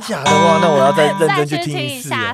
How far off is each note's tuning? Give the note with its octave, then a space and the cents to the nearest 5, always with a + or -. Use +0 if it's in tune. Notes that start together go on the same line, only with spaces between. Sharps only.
G3 +0 F#5 +0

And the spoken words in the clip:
假的哇，那我要再 认再真去听一下。